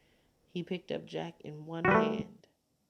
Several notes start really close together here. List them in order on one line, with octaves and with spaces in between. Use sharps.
F#4 G3 B4 A3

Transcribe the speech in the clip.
He picked up Jack in one hand.